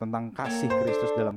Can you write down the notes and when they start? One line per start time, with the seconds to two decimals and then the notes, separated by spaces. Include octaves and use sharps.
0.44 A#3 A4 C#5 G5
0.70 C5
0.87 D4 A4